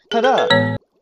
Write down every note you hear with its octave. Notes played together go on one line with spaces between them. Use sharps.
G#4
A4
B4
A2 E3 G#3 B3 C#5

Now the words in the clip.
ただ、